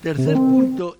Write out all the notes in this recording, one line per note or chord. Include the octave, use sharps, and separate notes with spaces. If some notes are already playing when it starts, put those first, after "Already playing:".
C3
D#3
C4